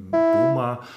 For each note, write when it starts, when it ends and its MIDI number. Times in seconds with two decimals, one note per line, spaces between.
0.13 0.54 64